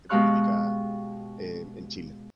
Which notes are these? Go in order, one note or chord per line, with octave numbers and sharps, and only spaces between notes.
B2 G#3 G4 F5 C#6 F#6